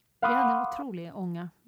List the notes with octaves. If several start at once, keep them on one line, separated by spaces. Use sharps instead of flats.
F5 F#5 B5 C6 D6 D#6